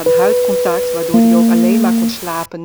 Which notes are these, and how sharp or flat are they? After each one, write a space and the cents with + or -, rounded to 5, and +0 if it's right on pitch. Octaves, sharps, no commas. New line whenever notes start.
B4 +0
A#3 -30